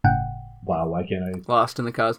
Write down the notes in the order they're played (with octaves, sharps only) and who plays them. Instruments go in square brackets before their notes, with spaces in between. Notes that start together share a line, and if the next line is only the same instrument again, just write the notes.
[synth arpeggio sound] G1 A2 C#3 F#5 G5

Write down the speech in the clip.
Wow, why can't I? Lost in the Cosmos.